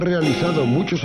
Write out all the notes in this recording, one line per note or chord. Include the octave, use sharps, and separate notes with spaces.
C2 G#3 B3 F4